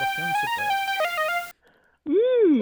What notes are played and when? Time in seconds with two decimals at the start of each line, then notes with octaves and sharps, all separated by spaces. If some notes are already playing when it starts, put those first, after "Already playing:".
Already playing: G5
0.35 G#5
0.47 A#5
0.58 G#5
0.70 G5
0.88 G5
1.00 D#5
1.05 F5
1.18 D#5
1.28 F5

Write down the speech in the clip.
bakken, sulta i hjel. Mm.